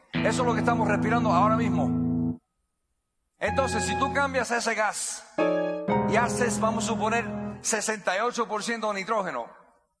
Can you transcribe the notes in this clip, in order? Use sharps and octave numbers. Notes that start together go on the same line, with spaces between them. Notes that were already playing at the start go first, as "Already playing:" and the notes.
E2 A2
F2 B2 G#5
F3 D#4 A4 C#5 D5 G#5 D#7
E1 C#2 G3 G#3 C5 F#5 A#5